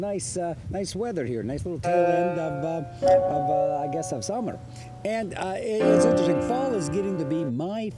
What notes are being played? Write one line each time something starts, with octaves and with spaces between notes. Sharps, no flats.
F3
C#5 F#5
F3 C4 D4